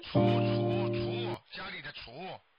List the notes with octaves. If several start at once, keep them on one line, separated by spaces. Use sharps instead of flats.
A#2 G3 D4 F4